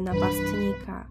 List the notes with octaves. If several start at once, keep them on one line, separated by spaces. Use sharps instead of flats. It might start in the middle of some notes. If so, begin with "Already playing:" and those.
G2 E3 G3 D4 B4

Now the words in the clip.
napastnika.